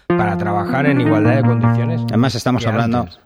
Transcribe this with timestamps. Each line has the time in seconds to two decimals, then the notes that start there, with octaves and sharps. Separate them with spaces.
0.10 F3 F4
0.69 B3
0.78 C4
0.87 C#4
0.96 D4
1.05 D#3 D#4
1.25 A#2 A#3
1.43 A#2 A#3
1.63 A#2 A#3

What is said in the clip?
para trabajar en igualdad de condiciones. Además, estamos hablando, antes.